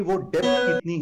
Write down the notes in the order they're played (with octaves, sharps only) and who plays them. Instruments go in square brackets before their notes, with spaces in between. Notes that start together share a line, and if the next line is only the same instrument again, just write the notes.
[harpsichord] B3 [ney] C#5
[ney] B4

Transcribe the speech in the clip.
वो डेप्थ कितनी